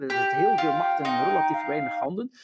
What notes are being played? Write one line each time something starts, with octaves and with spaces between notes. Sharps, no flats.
G4 G5
F4
F5
D#4 G5
F5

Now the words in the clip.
Er zit heel veel macht in relatief weinig handen.